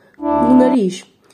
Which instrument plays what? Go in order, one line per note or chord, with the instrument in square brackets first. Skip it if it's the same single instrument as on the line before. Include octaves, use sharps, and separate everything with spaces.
[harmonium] D2 D4 E4
F#3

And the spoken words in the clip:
no nariz.